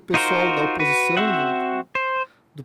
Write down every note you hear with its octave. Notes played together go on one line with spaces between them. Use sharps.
D#4 F4 F#4 A#4 C5
F#4 B4
C4 F#4 C5 E5 F#5
C5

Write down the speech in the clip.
pessoal da oposição do, do, do